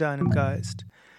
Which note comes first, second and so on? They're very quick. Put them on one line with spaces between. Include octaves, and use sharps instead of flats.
F3 A#2 G2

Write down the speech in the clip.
deinem Geist.